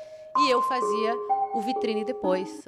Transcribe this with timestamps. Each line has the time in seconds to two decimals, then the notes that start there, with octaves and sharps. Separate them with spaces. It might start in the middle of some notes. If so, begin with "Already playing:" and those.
Already playing: D#5
0.35 C6
0.82 G#4
1.30 G5
1.76 G#4
2.24 D#4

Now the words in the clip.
E eu fazia o Vitrine depois.